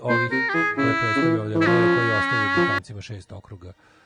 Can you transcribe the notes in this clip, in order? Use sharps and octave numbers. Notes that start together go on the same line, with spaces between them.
A#2 C5
C3 A#4
G4
E3 G#4
C#3 E4
C#3
E3
E3
E4
F3 C#4
F3